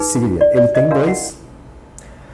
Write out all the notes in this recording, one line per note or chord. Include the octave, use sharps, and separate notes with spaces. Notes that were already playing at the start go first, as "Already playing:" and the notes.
Already playing: D#4 G#4 B4
D5
D5
D#5
D4 F#4 A#4 F5
F#5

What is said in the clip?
seria, ele tem dois.